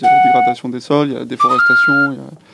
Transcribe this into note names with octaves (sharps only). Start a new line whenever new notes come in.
F#5
D6
D#6
F6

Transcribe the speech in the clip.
Il y a la dégradation des sols, il y a la déforestation, il